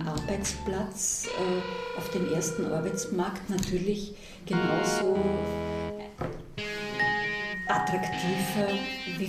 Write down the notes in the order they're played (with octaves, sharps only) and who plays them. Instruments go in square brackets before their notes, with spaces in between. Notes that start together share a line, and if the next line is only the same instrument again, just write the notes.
[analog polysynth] D2 A5
[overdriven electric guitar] A#4 B4
[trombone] G#3 [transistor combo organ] A#3 F4 F#4
[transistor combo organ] E2
[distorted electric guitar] G#3
[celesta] G#5 [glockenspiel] A#6
[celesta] D7
F#5 G#5
[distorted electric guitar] D#3 C4
C4